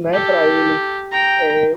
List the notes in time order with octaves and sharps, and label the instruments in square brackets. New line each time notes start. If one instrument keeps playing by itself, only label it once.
[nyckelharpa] G4 [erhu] A4
[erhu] G5 [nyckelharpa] A#5